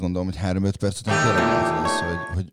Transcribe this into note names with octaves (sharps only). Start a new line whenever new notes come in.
D#2 A3 G4
E2 A#2
C#5